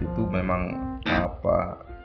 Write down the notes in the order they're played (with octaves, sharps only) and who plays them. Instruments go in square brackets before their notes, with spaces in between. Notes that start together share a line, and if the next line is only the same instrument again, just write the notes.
[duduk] F3
C4
[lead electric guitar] D#2 [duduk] E4